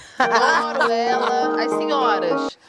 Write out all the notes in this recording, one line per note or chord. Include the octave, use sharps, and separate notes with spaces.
A#3 G5
A#3
A#3
G5
G#3 F#5
D#4
G#3
A#3 D#5
C#4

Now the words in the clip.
Adoro ela. As senhoras.